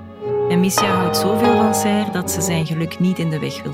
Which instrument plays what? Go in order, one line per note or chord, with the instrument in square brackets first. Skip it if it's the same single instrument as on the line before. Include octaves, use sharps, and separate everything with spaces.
[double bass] B2 [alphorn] G#4
[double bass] G#2 [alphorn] D#3 [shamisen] D#5
[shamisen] G#4
[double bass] F#2 [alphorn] G3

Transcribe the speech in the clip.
En Missia houdt zoveel van Serre dat ze zijn geluk niet in de weg wil